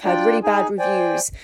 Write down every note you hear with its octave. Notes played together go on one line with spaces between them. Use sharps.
D4 F4 D5 G5
D#4 G#4 G#5
C5 D5 G5 G#5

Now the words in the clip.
had really bad reviews.